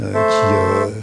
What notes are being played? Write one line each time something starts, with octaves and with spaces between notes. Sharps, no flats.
A3 A4 C5 E5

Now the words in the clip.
qui